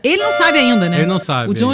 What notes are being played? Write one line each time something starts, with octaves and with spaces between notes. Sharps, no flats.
D5 F5